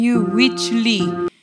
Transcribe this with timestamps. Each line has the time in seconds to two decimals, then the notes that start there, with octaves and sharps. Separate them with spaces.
0.15 F3
1.00 F3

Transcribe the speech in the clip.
you richly,